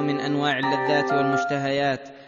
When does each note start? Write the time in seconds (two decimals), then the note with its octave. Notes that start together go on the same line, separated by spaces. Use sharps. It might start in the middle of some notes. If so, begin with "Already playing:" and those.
Already playing: C4 G4 D5
0.51 A6
0.63 C4 G4 D5 A#5 A#6
0.86 A5 A6
1.09 F5 F6
1.33 F5 F6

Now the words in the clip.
من أنواع اللذات والمشتهيات